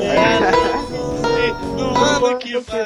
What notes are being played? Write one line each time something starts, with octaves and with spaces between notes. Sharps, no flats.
A#2 A#3 E4 B4
B4
D2 C#3 E3 B3 D4
A#4
F#2 C#3 G3 A#3 C#4
B4